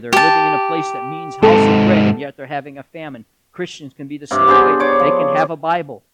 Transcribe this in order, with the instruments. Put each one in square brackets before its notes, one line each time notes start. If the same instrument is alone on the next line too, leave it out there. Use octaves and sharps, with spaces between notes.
[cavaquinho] G4 A5
[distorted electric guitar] G#2 C3 [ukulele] A4
[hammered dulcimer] G2 C3 D6
B3 D4 G#4 C5
C#5 D5 D6
F3